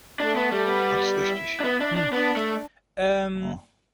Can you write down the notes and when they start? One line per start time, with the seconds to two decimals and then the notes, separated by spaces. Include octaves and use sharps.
0.20 A3 D4 A4
0.36 B3
0.52 G3
0.68 B3 B4
1.16 E4 E5
1.60 D4
1.64 B3
1.81 D4
1.96 D4
2.12 B3 D4 D5
2.37 A3